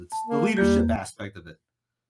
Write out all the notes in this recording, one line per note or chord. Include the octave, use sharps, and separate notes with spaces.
A5
A#3
E2 G3 A#3 G6